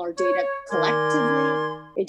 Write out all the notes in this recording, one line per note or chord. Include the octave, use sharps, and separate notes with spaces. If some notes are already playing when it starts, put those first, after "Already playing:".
C#5
D#3 D#4 A#4 D5 G#5 C6